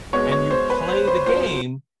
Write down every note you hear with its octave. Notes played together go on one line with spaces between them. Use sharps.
B2 G#3 B3 C#5
C#5
C5
B4
C5
C5
A#2 F#3 B3 C5